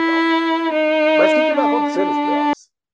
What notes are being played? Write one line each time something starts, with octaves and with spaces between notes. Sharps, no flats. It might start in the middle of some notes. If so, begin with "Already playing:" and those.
Already playing: E4
D#4
D4
D4